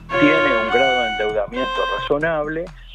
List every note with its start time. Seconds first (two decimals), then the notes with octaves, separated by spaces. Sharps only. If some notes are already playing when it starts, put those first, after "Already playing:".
0.10 F4 C#5
0.70 F#5
1.54 C5